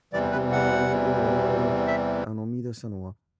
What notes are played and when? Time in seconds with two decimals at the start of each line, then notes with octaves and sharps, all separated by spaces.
0.13 E2 C3 E3 G3 D5
0.32 B4
0.52 F#5
1.87 E5